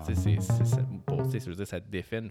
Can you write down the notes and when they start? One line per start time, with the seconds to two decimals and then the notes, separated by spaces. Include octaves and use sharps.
0.08 F2
0.17 F#2
0.26 G#2
0.38 F#2
0.50 A#2
0.61 A#2
0.72 C3
1.08 C#3
1.19 C3